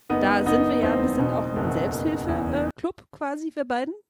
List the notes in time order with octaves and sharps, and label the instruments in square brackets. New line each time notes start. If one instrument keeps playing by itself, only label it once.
[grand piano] F#1 B3 D#4
F#1 B3 D#4
E2 C4
B2
F#1
F#1
E2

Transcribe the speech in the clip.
Da sind wir ja, wir sind auch ein Selbsthilfe-Club quasi, wir beiden.